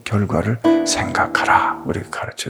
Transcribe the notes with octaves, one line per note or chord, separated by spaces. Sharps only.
D#2 B3 D4 E4